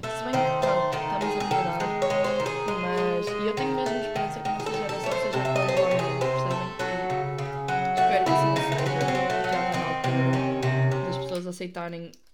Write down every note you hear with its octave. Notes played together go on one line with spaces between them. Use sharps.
A3 A4
D#3 C5
A3 C5
D#3 A4
D#3 G#4
G#4
D#3 A4
G#3
C#5
G#3
C5
D#3
G#4
G#3
G#3
G#3
D#3
A3
D#3
D#3
G#4
A4
D#3
A4
A3 C#5
C5
C3 A4
E5
D#5
A3
C5
C#5
C3
G#4
C3 C5
A3 A4
F#3 A4
C#3
C#3
F#3
A3 F#4
C#3 E4
C#3 D#4
A3
C4
F#3 C#4
C#4
C4
F#3
A3
F#3
C4
D#3 C4
C3 C4
D#3 C#4
C3
C3